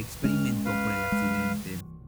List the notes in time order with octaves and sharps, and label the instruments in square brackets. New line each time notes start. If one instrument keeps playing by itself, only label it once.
[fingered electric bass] G#3 C#4 [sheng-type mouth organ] F6
[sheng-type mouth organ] B4 F5
[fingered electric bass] G#3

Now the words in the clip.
experimentó por el accidente.